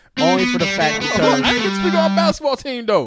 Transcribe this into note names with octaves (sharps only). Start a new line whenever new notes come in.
C4
B3
G3
A3
B3
C4
B3
A3
G3